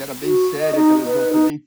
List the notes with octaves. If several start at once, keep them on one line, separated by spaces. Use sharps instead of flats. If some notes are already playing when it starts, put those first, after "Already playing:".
F#4
D#5
D#4
B4
D#4